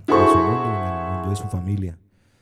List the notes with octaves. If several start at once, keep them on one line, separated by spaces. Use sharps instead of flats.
E4 F#4 G#4 A4 C5 C#6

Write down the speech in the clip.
en su mundo, en el mundo de su familia.